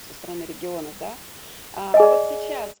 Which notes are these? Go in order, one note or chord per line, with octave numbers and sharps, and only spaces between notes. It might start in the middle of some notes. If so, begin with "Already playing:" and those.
G#4 D5 D#5 G#5